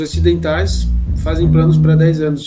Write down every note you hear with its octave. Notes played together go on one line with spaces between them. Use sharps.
E2
A#1
G#1 D2
D#3 B3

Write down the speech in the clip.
ocidentais fazem planos para 10 anos, os